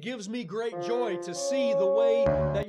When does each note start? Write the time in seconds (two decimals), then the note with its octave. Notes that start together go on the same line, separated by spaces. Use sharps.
0.72 F3
1.36 C#4
2.26 D2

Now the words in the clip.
gives me great joy to see the way that